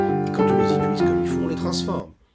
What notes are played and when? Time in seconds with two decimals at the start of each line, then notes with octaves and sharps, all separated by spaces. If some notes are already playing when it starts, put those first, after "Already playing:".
Already playing: G2 F4 G4
0.09 D3
0.39 G2 A4
0.50 G4
0.59 A4
0.70 D3
0.80 A4
0.99 F2 F4
1.30 C3
1.60 F2